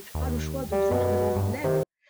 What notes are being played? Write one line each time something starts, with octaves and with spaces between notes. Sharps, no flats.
D#2
G3
F#2 B2
G2
C3 D#3